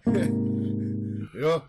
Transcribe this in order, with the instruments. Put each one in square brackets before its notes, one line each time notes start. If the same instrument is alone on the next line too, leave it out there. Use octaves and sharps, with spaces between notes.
[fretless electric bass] G#2 C3 A#3